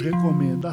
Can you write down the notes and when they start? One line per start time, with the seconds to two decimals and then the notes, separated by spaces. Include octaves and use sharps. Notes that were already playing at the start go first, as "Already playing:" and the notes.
Already playing: F4
0.13 F3